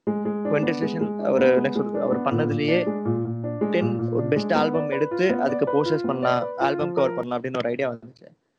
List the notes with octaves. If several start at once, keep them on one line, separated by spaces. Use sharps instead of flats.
G#3
G#3
D4
B3
G#3
G#3
D4
B3
G#3
G#3
D4
B3
A#2
A#2
D4
G#3
A#2
A#2
D4
G#3
A#2
A#2
D4
G#3
B3
D5
B4
F4
B3
D5
B4
F4
B3
D5
B4
F4
F3
A#4